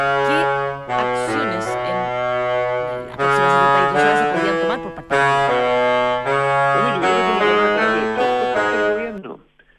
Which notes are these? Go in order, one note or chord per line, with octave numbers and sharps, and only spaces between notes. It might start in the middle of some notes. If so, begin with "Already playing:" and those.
Already playing: C#3
B2
A2
B2
C#3
D3
E3
C#3
B2
C#3
F#2 F#3
G#2 G#3
A2 A3
B2 B3
G#2 G#3